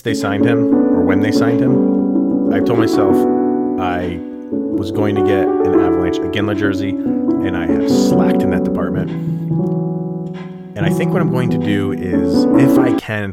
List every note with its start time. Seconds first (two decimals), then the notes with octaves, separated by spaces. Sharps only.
0.09 A3 C#4
0.40 A3 C#4
0.71 B3 D4
1.35 A3 C#4
1.60 C#4
1.66 G3 B3
1.98 A3 C#4
2.14 C#4 E4
2.31 B3 D4
2.46 A3 C#4
2.61 F#4 A4
2.77 E4 G4
2.93 D4 F#4
3.10 B3 D4
4.52 A3 C#4
4.69 D4
4.73 C#4 E4
4.94 D4 F#4
5.15 D4 F#4
5.47 G4
5.60 A4
5.74 E4 G4
6.42 E4
6.52 D4
6.63 C#4 E4
7.06 B3 D4
7.28 E4
7.37 B3 D4
7.69 A3 C#4
7.90 G3 B3
8.11 F#3
8.95 E3
9.27 E3
9.51 E3
9.59 F#3
10.81 E3
10.86 F#3
11.13 F#3
11.17 E3 G3
11.49 G3 B3
12.13 A3 C#4
12.33 B3 D4
12.50 D4
12.54 C#4 E4
12.76 E4 G4